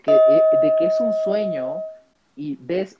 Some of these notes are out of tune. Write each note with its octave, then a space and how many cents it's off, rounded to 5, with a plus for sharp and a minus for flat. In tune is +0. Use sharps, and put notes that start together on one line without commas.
D#5 +30